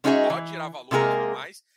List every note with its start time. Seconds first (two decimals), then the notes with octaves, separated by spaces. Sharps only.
0.04 G#3 C#4 D#4 F#4 G#4 E5
0.30 E3
0.91 C3 G#3 A#3 G#4 A#4